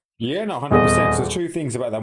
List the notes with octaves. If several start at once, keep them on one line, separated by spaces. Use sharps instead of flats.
D#1 E2 D#5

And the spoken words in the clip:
Yeah no 100% so two things about that.